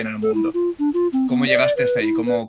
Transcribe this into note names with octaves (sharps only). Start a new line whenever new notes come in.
A4
E4
F4
D4
F4
C4
B3
D5
D5
B4
E4
B4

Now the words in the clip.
en el mundo. ¿Cómo llegaste hasta ahí? ¿Cómo,